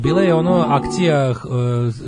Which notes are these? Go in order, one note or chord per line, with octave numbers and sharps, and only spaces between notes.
B3 F4
D3 A#3
F#4 A5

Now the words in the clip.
Bila je ono akcija, uh,